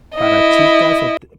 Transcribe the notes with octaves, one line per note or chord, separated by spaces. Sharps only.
E4 D#5